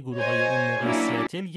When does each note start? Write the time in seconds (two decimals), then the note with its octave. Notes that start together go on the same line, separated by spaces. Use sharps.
0.18 C5 C#5 D#5 G#5
0.80 F#3 A#3 C#4 D4 E4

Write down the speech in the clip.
گروه های اون موقع سیاتل